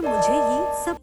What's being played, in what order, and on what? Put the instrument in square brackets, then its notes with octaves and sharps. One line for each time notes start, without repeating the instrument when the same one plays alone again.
[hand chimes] A#4 D5 D#5 A5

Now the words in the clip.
मुझे ही सब